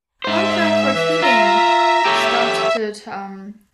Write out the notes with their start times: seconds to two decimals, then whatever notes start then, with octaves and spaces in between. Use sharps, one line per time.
0.24 G#2 C5 E5
0.92 E3
1.22 F4 A#5
2.05 G4 A4 C#5